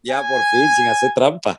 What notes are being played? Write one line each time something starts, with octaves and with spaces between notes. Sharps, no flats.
G#5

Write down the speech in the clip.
ya por fin, sin hacer trampa.